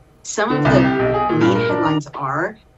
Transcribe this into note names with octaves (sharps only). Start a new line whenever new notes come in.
D3
C2
G4
B1
G#4
A#2
G2
A#4
D4
A#5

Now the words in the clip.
some of the main headlines are